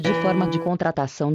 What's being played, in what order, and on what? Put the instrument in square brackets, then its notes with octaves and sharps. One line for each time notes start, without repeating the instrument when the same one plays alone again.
[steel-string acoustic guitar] E3